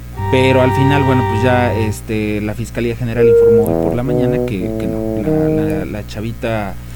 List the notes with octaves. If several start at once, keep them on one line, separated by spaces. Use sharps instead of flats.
G2 G4 A#5
A#4
E2
B2
A2
D#3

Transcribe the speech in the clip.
Pero al final, bueno, pues ya este, la Fiscalía General informó hoy por la mañana que, que no. La, la, la chavita